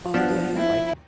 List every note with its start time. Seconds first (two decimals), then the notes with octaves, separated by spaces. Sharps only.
0.14 F3 B3 D4 F#5
0.56 C4 E4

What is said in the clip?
Oh, yeah.